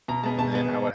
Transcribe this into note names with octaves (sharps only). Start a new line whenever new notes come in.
B2 A#5
G#3 B3 A5
B2 A5
G#3 B3
B2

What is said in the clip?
and then I would